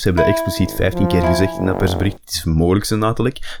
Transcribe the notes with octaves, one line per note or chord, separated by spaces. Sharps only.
E4
G#1
F3
E4 G#5
F#1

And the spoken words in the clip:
Ze hebben dat expliciet 15 keer gezegd in dat persbericht, het is mogelijk een datalek.